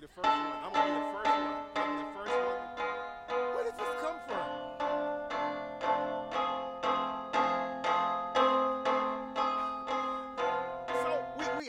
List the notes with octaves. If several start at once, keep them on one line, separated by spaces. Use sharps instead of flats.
G#3 D4 A4
G#3 D4 A4
G#3 D4 A4
G#3 D4 A4
G#3 B3 F4
G#3 B3 F4
G#3 B3 F4
G#3 B3 F4
C3 F3 A3 D4
C3 F3 A3 D4
C3 F3 A3 D4
C3 F3 A3 D4
F3 A3 C4 G#4
F3 A3 C4 G#4
F3 A3 C4 G#4
F3 A3 C4 G#4
A3 C4 G#4
A3 C4 G#4
A3 C4 G#4
A3 C4 G#4
C3 F3 B3 F4
C3 F3 B3 F4
C3 F3 B3 F4